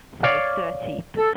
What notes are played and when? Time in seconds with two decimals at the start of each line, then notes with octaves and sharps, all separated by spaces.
0.23 C#5 D5 F5
1.17 A4